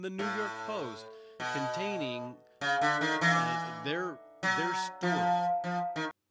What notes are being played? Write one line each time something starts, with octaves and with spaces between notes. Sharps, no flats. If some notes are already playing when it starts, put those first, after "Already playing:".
A2
B2
C#3
D3
D#3
E3
F#3
F3
F3
D#3